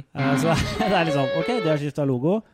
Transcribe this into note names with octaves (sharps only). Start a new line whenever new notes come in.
D#2 C3
D2 A2
G#4
G#4 F#5
C#5
A4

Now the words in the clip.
Eh, så det er, litt sånn Ok, de har skifta logo.